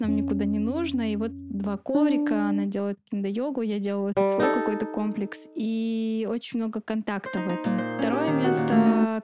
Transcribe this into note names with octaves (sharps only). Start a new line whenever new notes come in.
F2 C#4
D4
G3
D#4 A4
C5
D#4
D#4
A#2
C5
C#4
G4
D#3
F#4
A#2
A3
D#4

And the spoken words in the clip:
нам никуда не нужно. И вот два коврика, она делает кинда-йогу, я делаю свой какой-то комплекс. И очень много контакта в этом. Второе место,